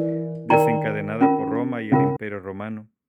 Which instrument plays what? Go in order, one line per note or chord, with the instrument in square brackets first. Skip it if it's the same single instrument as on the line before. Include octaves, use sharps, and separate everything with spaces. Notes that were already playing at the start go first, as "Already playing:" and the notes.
Already playing: [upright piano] E3 [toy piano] A#4 D5
[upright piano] D#3 [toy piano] A#4 D5 G5 A#5
[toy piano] C#4 F4 A#4
[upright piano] C#3 [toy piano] C#4 F4 A#4